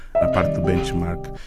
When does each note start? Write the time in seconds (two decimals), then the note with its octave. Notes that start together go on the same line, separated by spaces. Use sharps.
0.15 E5
0.21 C3 D#5
0.35 D5
0.42 D#3 G3
0.64 C3 G4